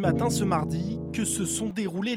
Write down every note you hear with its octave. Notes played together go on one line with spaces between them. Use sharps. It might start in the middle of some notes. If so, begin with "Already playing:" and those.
E2 C#3 E3 A#3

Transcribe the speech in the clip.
matin ce mardi, que se sont déroulés